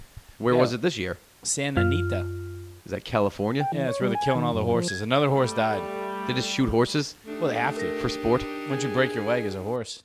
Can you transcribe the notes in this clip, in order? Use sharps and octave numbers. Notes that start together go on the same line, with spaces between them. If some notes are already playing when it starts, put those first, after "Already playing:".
F#2 F4 F6
G5
E3
C#5
G3
G#5
D#3
F#2
F3
G#6
G3 A3
A3 D4 D#4 G4
A#4 A#6
G#4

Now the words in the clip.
Where Yeah. was it this year? Santa Anita. Is that California? Yeah, that's where they're killing all the horses. Another horse died. They just shoot horses Well, they have to. for sport. Once you break your leg as a horse.